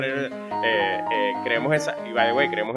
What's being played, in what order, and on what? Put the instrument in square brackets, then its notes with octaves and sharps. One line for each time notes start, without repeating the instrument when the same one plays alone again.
[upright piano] C4
G#3
[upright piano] G#2 [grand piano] A#5
[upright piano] F3
[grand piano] G#5
[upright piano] D#4
[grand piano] A#5
[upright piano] C4
G#2
D#3
D4
G#3
[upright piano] G#2 [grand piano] G#5
[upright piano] F3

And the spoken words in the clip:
Los eh, eh, creemos en, y by the way, creemos